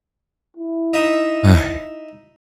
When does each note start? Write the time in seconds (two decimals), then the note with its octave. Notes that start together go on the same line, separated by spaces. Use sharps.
0.57 E4
0.93 D#4 D#5 E5